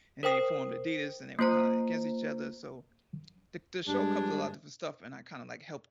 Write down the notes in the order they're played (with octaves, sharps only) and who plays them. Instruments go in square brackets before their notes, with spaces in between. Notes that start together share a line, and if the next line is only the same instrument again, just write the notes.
[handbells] A#4 C5 G5 D#6
A#3 F4 C5 A#5
[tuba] G2 [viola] G#3 [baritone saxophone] D4